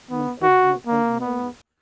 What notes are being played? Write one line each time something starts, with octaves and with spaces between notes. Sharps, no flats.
B3
F#4
A#3
B3